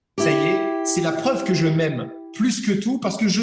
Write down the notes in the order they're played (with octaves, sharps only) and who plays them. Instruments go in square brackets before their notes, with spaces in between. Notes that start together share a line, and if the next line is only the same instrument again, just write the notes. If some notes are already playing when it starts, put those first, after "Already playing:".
[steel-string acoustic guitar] E4 G4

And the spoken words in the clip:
Ça y est, c'est la preuve que je m'aime plus que tout parce que je